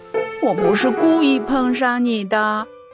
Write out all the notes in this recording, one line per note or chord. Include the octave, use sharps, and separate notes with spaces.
A4
G#4
G4
F#4
E4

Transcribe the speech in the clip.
我不是故意碰上你的，